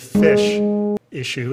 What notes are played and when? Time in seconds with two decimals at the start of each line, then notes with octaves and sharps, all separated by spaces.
0.15 G#3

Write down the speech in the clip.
fish issue